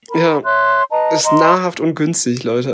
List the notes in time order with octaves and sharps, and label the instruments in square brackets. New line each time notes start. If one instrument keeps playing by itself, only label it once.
[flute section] A#4 B5
C#5 E5 C6 F#6
B4 D#5 A5 A#5
D#5 A#5 C6